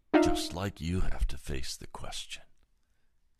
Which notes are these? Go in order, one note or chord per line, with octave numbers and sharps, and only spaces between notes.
D4 D#4 F4 E5 F5